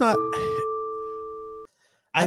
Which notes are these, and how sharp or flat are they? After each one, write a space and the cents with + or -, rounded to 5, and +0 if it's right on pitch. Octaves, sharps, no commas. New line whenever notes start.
E4 -25 A4 -5 D6 +0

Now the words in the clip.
not. I